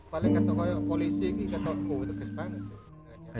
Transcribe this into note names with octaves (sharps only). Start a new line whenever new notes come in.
G#2 G3 A3 A#3 D4